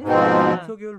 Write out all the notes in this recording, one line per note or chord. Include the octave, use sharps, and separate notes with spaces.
G#2 B2 F3 C4